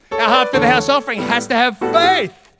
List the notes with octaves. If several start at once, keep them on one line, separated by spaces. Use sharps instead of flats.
A4 C#5
C#5
B4 D5
E2 D3 A3 A4 C#5
A2 G3 B3
A2 G3 B3 F#4 A4
E4 G4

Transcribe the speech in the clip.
Our heart for the house offering has to have faith